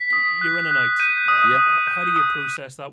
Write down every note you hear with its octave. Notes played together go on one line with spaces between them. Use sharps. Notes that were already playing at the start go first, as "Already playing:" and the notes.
Already playing: B6
D#6
F#6
F#6
G6 D#7
D#6
D#6
G6
D#6